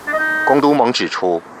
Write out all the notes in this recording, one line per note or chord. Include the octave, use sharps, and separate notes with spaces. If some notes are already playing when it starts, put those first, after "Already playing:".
D4
D#5
D#4